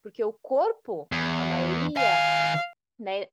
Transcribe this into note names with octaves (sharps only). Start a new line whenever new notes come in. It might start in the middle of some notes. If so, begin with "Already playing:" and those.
E2
D#3 F5 G#5